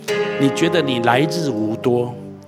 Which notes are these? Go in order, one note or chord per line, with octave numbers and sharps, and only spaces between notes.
F3 G#3